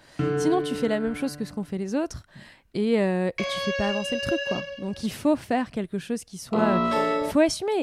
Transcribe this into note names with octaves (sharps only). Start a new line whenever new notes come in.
D3
C#5
A#1 E5
D4 A4 C#5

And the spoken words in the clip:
Sinon, tu fais la même chose que ce qu'ont fait les autres et, euh, et, tu fais pas avancer le truc, quoi. Donc, il faut faire quelque chose qui soit. Euh, faut assumer.